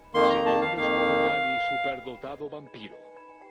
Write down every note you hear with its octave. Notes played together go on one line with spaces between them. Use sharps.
F2 D#3 A#3 C6
A#5
A5
F5
F2 D#3 A#3 F5